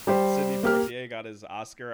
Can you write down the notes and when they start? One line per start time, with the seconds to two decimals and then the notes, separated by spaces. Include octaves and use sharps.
0.07 G3 G4 C5
0.63 A#3 G4 F6